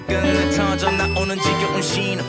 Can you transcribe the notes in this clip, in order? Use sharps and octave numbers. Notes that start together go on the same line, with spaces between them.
C#4 D4
A5 E7
G4 C6